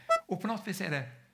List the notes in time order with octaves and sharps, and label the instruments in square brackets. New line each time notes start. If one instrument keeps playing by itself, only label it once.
[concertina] E5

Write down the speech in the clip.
Och på något vis är det,